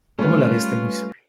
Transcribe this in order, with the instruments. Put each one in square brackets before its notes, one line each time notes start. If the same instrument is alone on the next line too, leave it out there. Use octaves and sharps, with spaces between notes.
[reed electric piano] G3 [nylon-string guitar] A3 [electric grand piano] C#4 B4 [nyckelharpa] F4